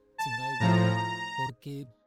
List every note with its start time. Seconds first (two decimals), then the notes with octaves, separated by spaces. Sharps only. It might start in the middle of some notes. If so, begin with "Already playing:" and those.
0.18 A5
0.60 A2 F3 A#5